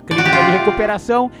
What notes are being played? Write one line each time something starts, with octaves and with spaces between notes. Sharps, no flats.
D5
F#4
G4
F4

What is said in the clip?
clínica de recuperação